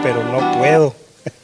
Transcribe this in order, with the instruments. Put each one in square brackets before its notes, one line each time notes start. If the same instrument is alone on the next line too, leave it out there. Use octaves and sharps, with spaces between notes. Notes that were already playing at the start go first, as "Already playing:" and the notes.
Already playing: [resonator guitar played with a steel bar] C3 E3 B3 [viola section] D4
[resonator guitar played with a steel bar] E3 G3 B3 F#4 [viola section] D4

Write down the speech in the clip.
pero no puedo.